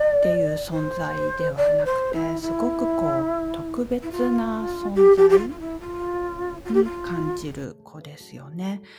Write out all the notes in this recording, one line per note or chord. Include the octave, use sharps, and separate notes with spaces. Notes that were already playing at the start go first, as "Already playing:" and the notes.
Already playing: D5
C5
D5
C5
E4
E4
E4
F4
G4
G4
G4
F4
F4
E4
F4
F4
G4
F4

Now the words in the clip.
っていう存在ではなくて、すごくこう、特別な存在に感じる子ですよね。